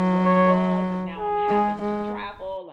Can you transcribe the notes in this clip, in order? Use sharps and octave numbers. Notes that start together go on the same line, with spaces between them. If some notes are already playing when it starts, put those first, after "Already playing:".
Already playing: F#3
C#5
G#4
G#3
G#3